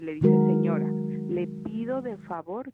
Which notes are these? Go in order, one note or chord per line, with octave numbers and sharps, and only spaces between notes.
D#3 F#3 G#3 F#4 A#4